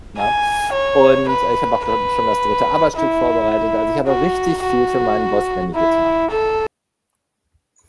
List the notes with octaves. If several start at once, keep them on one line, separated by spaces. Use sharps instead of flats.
G#5
C#5
B4
B4
E4
F#4
F#4
E4
A4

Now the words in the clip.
Ne? Und äh, ich habe auch schon das dritte Arbeitsstück vorbereitet. Also ich habe richtig viel für meinen Boss Benny getan.